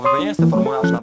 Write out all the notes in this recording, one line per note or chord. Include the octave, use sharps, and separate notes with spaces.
C#5 C6 D#6
D4
E3 A#3
F#3 A3 C#5
A4
F3 C#4 A4 F#6